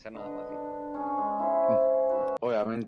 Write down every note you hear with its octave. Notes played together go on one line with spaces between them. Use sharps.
D3 B4 D#5
D4
C#4 G#4 G#5
G#3
C#4 E4 G4 C5
F#4 B4 E5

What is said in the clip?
ser nada fácil. Obviamente.